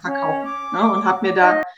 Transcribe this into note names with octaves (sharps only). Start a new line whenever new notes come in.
C#4
D6
D#4 D#5